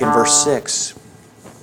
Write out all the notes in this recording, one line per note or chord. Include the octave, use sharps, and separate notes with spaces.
D3